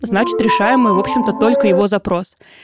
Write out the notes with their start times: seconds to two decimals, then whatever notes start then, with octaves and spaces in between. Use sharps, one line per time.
0.05 A#3
0.19 F4
0.31 A4
0.48 B5
0.61 D5
0.81 C6
0.93 C4
1.09 A5
1.22 A3
1.37 C#4
1.51 C#5
1.66 C5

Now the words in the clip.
Значит, решаем мы, в общем-то, только его запрос.